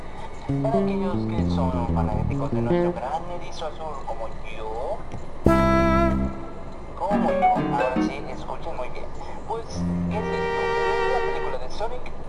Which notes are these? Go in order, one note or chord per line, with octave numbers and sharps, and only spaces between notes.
C#3
G3
A2
F2
F2
E2
D#1
C#3
A#2
F3
C2 E4
F#2 A#2 G3
G3 C#5
F#5
F#2 B2 D3 D#3
B4 C5 A5
F#3 A3 D#4
F2
G4 A#4